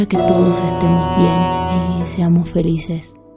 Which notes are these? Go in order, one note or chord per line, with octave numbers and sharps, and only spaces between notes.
A#1 E2 F#3 F4 E5 F#5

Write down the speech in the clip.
a que todos estemos bien y seamos felices,